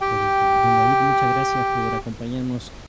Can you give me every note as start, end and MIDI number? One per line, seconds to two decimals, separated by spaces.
0.01 1.98 67
0.01 1.98 79